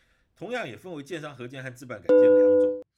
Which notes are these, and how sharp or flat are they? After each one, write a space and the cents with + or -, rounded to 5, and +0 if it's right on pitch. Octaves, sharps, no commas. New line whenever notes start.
D#4 -40 B4 +25